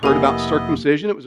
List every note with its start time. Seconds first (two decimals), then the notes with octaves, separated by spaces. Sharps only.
0.03 F1 A#3 B3 E4 G4 D#5 G#5